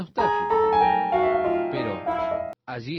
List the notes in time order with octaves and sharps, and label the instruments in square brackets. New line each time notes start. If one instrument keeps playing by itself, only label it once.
[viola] G#4 [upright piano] A#5
[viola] A4 [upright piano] A#5
[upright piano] A5
G#5
[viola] A#4 [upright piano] G5
[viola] F#4 [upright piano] F5
[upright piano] E5
F5
[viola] F4 [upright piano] D#5
[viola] D#4 [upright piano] D5
[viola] E4 [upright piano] F5
[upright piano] E5
D#5